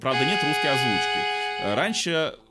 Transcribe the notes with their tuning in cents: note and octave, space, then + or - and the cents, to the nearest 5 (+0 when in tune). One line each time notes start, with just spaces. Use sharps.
G#4 +0 F#5 +0